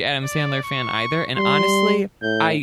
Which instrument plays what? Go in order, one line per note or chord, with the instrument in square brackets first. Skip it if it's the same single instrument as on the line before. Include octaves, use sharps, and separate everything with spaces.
[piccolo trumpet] D5
C#6
[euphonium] G3 [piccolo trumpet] C6
[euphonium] A2 [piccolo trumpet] G6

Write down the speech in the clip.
Adam Sandler fan either, and honestly, I